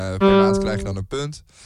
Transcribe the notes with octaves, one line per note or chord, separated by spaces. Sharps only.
G3